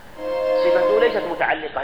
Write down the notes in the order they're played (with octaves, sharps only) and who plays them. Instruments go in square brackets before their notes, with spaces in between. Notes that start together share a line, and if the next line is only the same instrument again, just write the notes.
[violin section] D#4 F4 C5 C#5 C6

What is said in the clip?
صفته ليست متعلقة